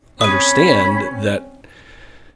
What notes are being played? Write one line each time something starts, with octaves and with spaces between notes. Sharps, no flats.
C4 C#4 C#5 B5 D#6 D#7